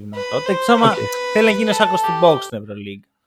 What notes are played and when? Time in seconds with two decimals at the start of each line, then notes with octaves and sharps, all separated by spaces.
0.15 B4
0.46 C5
0.78 B4
1.72 A4
2.04 G4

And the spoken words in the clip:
δυνατότητα. Εκτός άμα Οκ. θέλει να γίνει ο σάκος του μποξ στην Ευρωλίγκα.